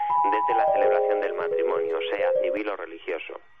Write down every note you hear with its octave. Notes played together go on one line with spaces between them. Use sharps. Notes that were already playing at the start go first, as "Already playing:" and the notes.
Already playing: G#5
B5
G#5
G#5
G5
D#5
D5
C5
G#4
G#4
B4
G#4
B4
C5
D5